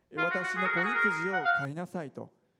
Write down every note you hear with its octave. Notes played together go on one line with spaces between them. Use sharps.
F4
F#4
F#4
G#4
A#4
F#4
G#4
A#4
F#5
F5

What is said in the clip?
私の子羊を飼いなさいと